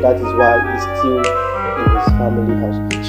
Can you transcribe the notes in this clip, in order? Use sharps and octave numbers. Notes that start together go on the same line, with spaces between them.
D#4
G#5
G4
D5
D5
E5
C5
G3
G#4
F#4